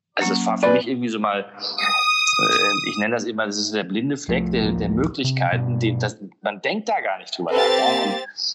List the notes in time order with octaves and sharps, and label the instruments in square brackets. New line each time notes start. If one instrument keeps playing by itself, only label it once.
[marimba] F#3 A#3 C#4
[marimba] C4 G#5 B5 [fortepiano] B4 D5
[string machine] D#6
[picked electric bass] C2 F3 A3
A1 D2 F3 A#3
C3
G2 B2
[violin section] C4 G4 A6 [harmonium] A4 B4
[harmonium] A#3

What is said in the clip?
Also das war für mich irgendwie so mal, äh, ich nenne das immer, das ist der blinde Fleck der, der Möglichkeiten, die, das, man denkt da gar nicht drüber nach. Ja? Und